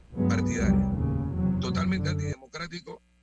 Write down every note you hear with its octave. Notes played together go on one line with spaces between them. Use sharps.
C#2 G2 F#3 G#3 B3
F1 C2 F#3 G3
D#2 A2 C#3
F#1 E2 C3 F#3
F#1 D3